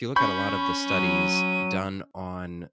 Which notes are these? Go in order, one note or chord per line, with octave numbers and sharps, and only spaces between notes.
C#4 B5 C#6 G6
F#3 D#7